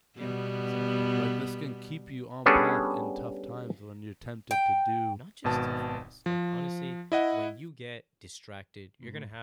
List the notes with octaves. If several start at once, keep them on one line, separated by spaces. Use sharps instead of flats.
B2 G3 B3
G3 B3 C#4 D4 G#4 A4
G5
G#1 B2 A5
F3
E4 D#5 F#5